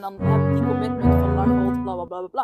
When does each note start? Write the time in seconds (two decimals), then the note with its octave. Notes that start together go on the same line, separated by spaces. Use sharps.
0.21 F#2 C#3 C#4
0.62 B3
1.01 E2 C#3 B3
1.42 B3